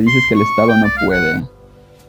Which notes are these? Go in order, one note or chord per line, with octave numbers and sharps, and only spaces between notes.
C6
C#6
G5
D5
F5
F#5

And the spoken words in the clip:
dice es que el Estado no puede